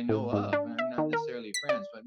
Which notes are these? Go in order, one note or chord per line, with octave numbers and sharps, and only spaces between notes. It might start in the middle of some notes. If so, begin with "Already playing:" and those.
A2
G#2
D4
E5
D#3
A#4
B6
D5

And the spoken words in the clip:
know of, and I'm not necessarily friends, but